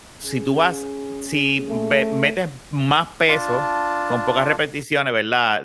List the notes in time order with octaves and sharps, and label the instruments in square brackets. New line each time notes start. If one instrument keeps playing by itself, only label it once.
[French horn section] C#4 G#4
[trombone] A3
[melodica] D4 F4 A5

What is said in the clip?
si tú vas, si metes más peso con pocas repeticiones, ¿verdad?